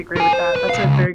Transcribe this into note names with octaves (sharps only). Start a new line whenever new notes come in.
A#4 G#5
C5
B4
B1 F5
C#2